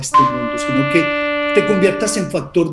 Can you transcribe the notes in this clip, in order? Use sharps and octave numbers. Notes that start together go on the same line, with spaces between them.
D4 C6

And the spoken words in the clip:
este mundo, sino que te conviertas en factor